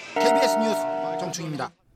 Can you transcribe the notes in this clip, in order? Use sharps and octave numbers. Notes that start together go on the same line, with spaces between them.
D4 A#4 E5 F#5 A#5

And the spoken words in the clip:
KBS 뉴스 정충입니다.